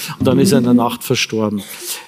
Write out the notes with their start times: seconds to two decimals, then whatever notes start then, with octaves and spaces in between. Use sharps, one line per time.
0.20 G#2
0.31 F3
0.42 G3
0.53 A#3
0.64 B3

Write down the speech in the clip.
und dann ist er in der Nacht verstorben.